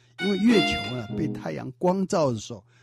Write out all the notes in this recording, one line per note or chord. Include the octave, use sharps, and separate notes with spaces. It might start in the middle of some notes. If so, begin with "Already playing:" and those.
F#5
G#3 D4 F4 A#4 F5
B2 G#3 B3 D#4 G#4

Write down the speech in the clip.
因为月球啊，被太阳光照的时候。